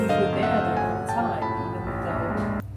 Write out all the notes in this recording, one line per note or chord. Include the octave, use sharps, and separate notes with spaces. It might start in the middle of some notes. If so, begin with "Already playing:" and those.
Already playing: F2 F#3 A3 A4 A#4 C5
D3 D#5 F5
F2
E5 F#5
A3
A1 F#5 G#5
A1
G5 A5
F3
A2 A5 B5
A1
A1
A#1
G#3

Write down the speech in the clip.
you were there the whole time, even though